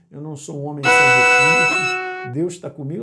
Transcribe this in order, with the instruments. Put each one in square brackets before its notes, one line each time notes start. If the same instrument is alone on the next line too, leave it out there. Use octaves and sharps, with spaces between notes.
[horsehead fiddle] B4 F#5 [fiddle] E6
[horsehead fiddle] F#4